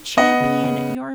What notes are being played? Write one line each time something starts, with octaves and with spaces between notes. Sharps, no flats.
B3 D#5 F#5
C#3
C#3